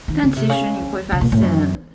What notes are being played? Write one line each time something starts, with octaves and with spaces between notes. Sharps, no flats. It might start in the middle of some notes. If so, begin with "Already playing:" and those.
D#3
C#3
C3
C#3
C#3
A#2
A2
F#2